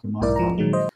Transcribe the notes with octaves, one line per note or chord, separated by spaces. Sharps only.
B1 G#2 E4 A#4 D5
F3 A#5
A#2 D#3 F#3 G#3
C5 D#5